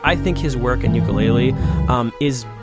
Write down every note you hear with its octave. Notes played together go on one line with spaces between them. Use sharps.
F#1 C#4
G#2 E3 G#3
A1 D3 G3 C4
C#2 F#2 E3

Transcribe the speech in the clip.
I think his work in Yooka-Laylee um, is